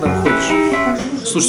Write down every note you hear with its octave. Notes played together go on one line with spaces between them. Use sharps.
F#2
C#4 E4 B4
D#4 E4
C#4 E5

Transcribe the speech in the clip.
нам ходишь. Слушай,